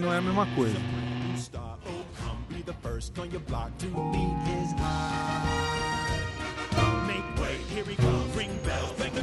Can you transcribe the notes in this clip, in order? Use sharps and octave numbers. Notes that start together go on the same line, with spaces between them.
B2 F4
D#3 A#3 C#4 A#4 G#5
B1 A2 F4 D6
B2 D#3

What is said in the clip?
não é a mesma coisa. The first on your block to meet his eye. Make way, here he comes. Ring bells, bang the